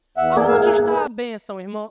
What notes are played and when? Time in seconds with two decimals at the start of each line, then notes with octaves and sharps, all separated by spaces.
0.17 E2 E5 F#5
0.36 F2 E3 A#3 G#4 D5
0.49 G#2 F5 E6
0.65 F#6
0.77 G#2
0.91 G#4 B4